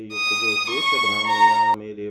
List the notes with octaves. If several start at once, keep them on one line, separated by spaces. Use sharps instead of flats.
D#6
C#6
A#5